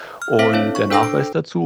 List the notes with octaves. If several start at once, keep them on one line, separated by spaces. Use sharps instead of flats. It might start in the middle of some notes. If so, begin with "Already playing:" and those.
F6
C4 A4 C5 E5 F5 B6
D4 E4 C5 C#5
C#6
D4 A4 C5 G5 E6 A#6
D7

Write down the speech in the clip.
und der Nachweis dazu.